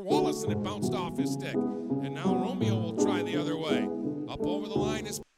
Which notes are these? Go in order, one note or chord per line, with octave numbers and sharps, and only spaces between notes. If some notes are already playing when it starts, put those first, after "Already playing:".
D3 A3 D4 F#4
G#2
E3 B3 F#4
C#3
G#3 B3 E4
C#3
F#3 B3
A2
G#3 B3 D4 F#4
D3
G#3 B3 E4
D3
A3 D4
D2